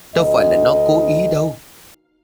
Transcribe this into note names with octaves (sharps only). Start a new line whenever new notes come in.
D2 D#5